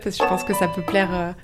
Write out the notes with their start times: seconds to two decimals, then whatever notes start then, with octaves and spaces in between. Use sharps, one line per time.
0.20 B3 C#5 G#5 A5 E7
0.52 D5 B5
0.88 E4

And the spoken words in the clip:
Parce que je pense que ça peut plaire euh,